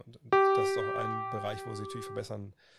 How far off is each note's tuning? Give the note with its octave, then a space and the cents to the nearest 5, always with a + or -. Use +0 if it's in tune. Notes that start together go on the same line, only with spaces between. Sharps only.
G4 -15